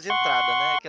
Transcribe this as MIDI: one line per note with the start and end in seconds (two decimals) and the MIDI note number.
0.10 0.78 78
0.10 0.78 84
0.10 0.78 85